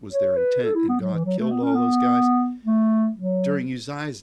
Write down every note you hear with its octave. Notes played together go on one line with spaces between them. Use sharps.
C#5
B4
A4
E4
B3
F#3
E3
F#3
A3
B3
C#4
B3
A3
F#3